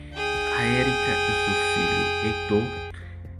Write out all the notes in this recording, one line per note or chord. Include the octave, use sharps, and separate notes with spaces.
G#4 G5